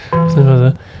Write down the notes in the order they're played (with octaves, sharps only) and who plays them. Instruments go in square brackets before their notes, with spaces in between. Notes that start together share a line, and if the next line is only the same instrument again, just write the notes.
[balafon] E3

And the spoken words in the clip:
Beziehungsweise,